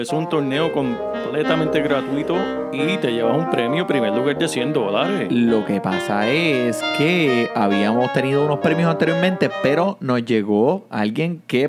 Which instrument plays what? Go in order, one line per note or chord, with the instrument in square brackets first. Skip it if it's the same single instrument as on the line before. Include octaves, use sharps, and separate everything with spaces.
[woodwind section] F3
G#3
[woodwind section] C2 [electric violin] C5
[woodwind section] C2
[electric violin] G#4
[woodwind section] G#3
[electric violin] A#3
[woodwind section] C2
[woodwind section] C2 [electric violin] C4
[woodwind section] G#3
[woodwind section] G#3 [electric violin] C4
[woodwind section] C2
[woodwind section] G3 [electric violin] C4
[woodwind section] D#3
[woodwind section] D#3 [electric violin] A#3
[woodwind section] D#3
C4
F4
G3
G3
[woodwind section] D#3 [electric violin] C4
[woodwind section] D#2
[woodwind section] D#3 [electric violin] A#3
[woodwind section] D#3
[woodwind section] D#3 [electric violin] C4
[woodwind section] D#2
[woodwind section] D#2 [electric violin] C#4
[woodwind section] A#3
[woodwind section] G3 [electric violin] F4
[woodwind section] A#2
[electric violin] C5
[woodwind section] D#4
[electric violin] C#5
[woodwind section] A#2
[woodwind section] D#4 [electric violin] F5
[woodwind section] A#3
[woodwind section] A#3 [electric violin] D#5
[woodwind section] A#3
[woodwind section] C#4 [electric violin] C#5
[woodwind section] C#4
[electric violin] C#5
[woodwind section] C#4
[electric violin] D#5
[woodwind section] G2
[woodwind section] G2 [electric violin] C#5
[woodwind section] G2
[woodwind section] C#4 [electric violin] C#5
[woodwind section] G3
[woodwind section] G3 [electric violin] D#5